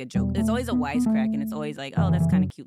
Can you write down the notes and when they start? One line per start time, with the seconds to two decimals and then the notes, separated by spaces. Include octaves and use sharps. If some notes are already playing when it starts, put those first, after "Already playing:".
0.15 E2 B2 G3
0.38 A3
0.72 B3
0.94 B3
1.06 A3
1.97 F#2 C#3 E3
2.09 E3
2.20 E3
2.32 F#3